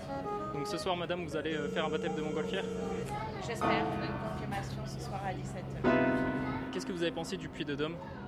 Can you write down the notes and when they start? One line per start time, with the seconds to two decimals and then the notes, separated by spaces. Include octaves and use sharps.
0.08 C#4
0.25 G#4
0.38 D#4
0.53 G#4
0.70 D#5
1.32 C#5
1.50 F#3 A4 A#4
3.61 E2 G#2 A3 F4 A4 D#6
5.84 C3 B3 D#4 F4 B4 E5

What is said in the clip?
Donc ce soir, madame, vous allez euh, faire un baptême de montgolfière? J'espère, on a une confirmation ce soir à 17h. Qu'est-ce que vous avez pensé du Puy-de-Dôme